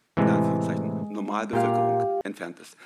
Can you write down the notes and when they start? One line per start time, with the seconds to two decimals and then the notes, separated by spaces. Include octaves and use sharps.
0.17 A2 C3 E3 G#3
1.53 A#2 F4 G4 F5